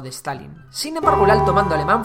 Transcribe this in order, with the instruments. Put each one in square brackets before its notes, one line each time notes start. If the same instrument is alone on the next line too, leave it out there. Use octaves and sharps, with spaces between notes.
[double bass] D2 [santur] G4 C#6 [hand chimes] G#4 B5 [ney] G5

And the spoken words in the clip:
de Stalin. Sin embargo, el alto mando alemán